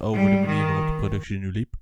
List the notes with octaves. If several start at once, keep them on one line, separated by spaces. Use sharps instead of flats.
G3
D#3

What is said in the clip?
over de manier waarop de productie nu liep.